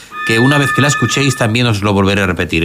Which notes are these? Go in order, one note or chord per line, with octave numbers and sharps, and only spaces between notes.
D#6 A6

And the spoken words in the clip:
que una vez que la escuchéis también os lo volveré a repetir.